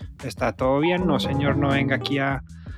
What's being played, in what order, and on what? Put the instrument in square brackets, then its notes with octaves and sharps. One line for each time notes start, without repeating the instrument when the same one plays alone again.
[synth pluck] G#5 A#5
G3 B4
[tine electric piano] F2 A#2 D#3 [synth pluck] B4 C5 G#5
[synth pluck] A3 E4
[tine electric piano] A#2 A#3 D4
G4